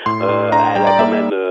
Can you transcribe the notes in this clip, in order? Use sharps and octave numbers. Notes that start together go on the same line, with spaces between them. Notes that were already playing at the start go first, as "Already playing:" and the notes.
A2 C6
A2
D4 A#5
G3 G5
D5
A#3 E5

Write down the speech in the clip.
elle a quand même